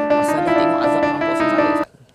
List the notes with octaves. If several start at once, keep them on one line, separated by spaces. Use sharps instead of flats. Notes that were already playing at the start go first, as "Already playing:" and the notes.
Already playing: A3 D4
D4
D#4
F4
E4
D4
D4
D4
E4
D#4
D4